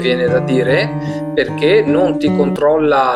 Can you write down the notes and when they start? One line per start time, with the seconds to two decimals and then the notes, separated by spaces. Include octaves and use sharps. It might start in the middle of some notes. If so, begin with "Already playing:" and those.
Already playing: F3
0.28 D3
0.68 D#3
1.08 D4
1.48 D#3
1.88 D4
2.27 F#3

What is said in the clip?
viene da dire, perché non ti controlla